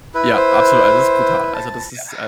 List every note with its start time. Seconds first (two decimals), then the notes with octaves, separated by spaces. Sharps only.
0.15 E4 B4
0.36 C5
1.54 A5